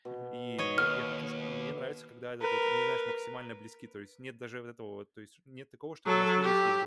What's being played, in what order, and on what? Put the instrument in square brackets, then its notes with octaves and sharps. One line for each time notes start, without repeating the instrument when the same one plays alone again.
[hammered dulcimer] B2
[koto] C#5 D#5
[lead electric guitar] D#2 [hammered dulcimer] B3 [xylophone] F6
[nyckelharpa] A#4 B4
[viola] F#3 A4
G4